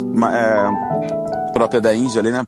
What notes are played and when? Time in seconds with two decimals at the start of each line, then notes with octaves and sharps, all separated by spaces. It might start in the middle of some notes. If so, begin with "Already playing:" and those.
Already playing: B2 G3 B3
0.57 B5
0.65 A5
0.74 G5
0.82 F#5
0.90 E3 A3 D4 E5
1.11 E5
1.25 E5
1.32 F#5
1.54 G5
2.06 B5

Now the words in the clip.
é, própria da Índia ali, né?